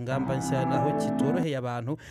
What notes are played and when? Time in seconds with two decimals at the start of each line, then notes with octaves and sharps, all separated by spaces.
0.11 C2
0.26 E3
0.42 C3
0.57 E3
0.73 D4
0.89 A3
1.05 C3
1.20 B3